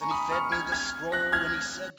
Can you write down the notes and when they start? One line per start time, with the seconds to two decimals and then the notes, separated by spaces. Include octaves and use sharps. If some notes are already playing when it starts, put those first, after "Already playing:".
Already playing: G#5 A#5 B5 C#6
0.11 B5 D#6
0.31 C#6 F6
0.52 F6 G#6
0.72 F6 G#6
1.12 F#6 A#6
1.32 F6 G#6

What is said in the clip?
and he fed me the scroll and he said